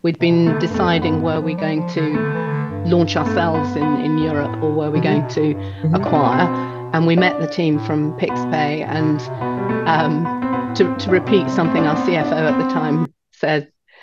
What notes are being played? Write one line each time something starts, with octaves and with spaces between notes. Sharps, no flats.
C3
B2
C3 A3
D3
E3
G2
F2 A3
F2
G2 B3
A2
F3
G3
F3
D3
E3
A3
D3
E3
D3
G2
B3
A3
B3
B3
F2
G2
A2
A2
B2
C3
B2
A2
G2
G2
C3
B2 D4
C4
B3
C4
D4
A2
B2
B2 B3
A2
B2
B2
C3
A2
B2 B3
G3
A3
B3
B3
C4
B2 B3
A2
A2 C4
G2
A2 D4
B2
C4
C3
C4
G3
A3 C4
D4
B3 C4
B3 D4
C4
B3